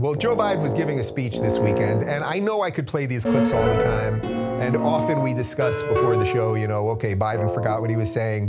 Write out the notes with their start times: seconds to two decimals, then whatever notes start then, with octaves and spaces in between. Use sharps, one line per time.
0.16 G#1
1.33 A#1
3.25 A#3 A4 C#5
3.53 E1 B4 E5 F#5
4.23 A#2 C#3 C4 F#4
4.73 D#4
5.61 D3
5.96 F#4
7.32 F2
7.65 E4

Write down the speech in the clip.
Well, Joe Biden was giving a speech this weekend, and I know I could play these clips all the time. And often we discuss before the show, you know, okay, Biden forgot what he was saying.